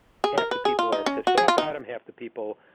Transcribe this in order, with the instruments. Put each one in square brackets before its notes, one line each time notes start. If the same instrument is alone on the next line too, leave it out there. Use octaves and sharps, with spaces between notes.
[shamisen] G#4
A#4
B4
G#4
F4
D#4
C#4
F#4
G#4
F4
D#4